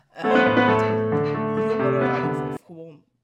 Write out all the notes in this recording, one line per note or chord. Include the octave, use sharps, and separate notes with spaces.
A3 B3 A4
C5
B3 B4
A2 B3 B4
B3 B4
A2 A3 A4
A3
D3
A3
A3
C3
B3
D3